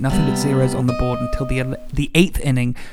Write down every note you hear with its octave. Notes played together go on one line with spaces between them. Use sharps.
C3 G3 B3
D#5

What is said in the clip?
Nothing but zeros on the board until the the eighth inning,